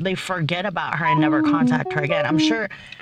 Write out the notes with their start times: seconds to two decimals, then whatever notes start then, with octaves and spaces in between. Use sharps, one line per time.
1.05 B5
1.18 D#4
1.46 D4
1.60 B3
1.85 F#4
2.10 D5
2.30 D#4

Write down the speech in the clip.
they forget about her and never contact her again. I'm sure